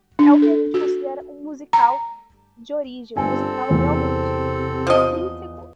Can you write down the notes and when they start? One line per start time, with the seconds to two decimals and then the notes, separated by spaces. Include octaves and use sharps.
0.19 D4
0.42 A4
0.74 F#4
1.73 A#5
3.17 G1 C4 A4 G#5
3.70 E2 C3
4.87 F3 D#5